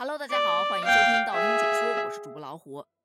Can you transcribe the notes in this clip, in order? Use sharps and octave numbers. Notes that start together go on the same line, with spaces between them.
D5
F5 G5
G#4 E5